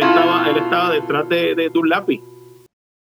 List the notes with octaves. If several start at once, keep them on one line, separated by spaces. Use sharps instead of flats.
B2 E4 F4 A4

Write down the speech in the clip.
estaba, él estaba detrás de, de, de un lápiz.